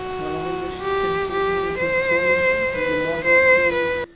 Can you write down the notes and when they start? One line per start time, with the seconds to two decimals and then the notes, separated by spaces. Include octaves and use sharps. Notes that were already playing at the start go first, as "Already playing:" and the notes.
Already playing: F#4
0.82 G4
1.31 G4
1.79 C5
2.75 B4
3.24 C5
3.72 B4